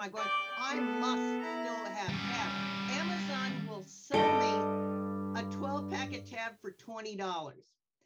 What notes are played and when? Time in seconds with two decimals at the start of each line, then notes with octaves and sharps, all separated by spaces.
0.16 D5 G5
0.68 B3 A4
1.40 E4 A#5
2.09 G3 C#4
4.14 G2 G3 A4 D#5 G5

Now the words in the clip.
I'm going, I must still have tab. Amazon will sell me a 12 packet tab for $20.